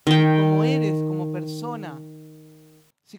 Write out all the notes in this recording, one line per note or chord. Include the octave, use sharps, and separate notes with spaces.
D#3 G5